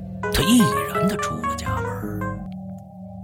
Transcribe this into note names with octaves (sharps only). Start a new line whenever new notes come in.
G#3 B4
C5
G#3 C5
C#5
D5
G#3 E5
D5
D#2
C#5
G#1 C5
A#4
B4
G#2
C5